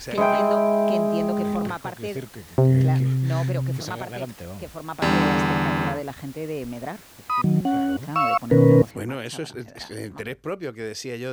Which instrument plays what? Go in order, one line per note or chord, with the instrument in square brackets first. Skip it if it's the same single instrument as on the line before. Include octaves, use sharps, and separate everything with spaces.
[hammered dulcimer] G#3 E4 G5
[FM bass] C3
[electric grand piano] E2 [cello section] D3 [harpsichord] G3
[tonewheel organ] B5 D#6
D#3 F#3
C#4 F#5
F5 C#6 E6
B2 D#3 C#4 A#4 B4